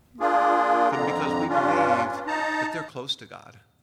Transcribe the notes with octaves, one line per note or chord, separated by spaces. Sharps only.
A#3 D4 F4 G#4
F2 D3 A#5
G2 C#4 D4 F4
D#4 A5 A#5